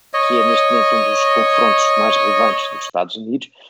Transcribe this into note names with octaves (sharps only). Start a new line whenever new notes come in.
C#5 D#5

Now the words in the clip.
que é neste momento um dos confrontos mais relevantes dos Estados Unidos.